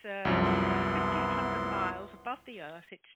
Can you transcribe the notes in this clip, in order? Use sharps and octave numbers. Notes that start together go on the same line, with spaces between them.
C2 F#2 F3
B3 E4 C6